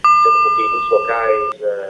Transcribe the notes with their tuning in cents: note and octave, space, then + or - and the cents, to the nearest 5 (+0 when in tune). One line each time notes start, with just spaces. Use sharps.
D6 +35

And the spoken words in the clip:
sendo porque em muitos locais